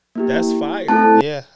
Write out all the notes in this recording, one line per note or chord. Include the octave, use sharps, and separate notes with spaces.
A#3 E4 G4
A3 C4 E4 A4 A5